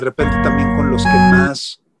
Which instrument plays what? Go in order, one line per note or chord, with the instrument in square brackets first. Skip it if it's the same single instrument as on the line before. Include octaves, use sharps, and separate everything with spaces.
[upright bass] G1 F#2 [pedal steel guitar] A#3 C#5
[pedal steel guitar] F#3 [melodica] G#5